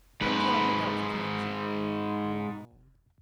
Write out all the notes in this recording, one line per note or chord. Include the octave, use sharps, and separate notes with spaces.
G#2 B4